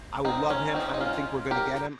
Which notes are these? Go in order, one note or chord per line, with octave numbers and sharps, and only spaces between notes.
C4 D#4
C#4
C4 D#4
D#4
C#4 F4
G4 A#4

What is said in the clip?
I would love him. I don't think we're going to get him.